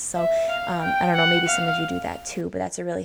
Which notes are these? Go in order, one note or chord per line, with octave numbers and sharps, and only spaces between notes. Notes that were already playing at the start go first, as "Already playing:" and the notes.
E5
F5
G5
F#5
F5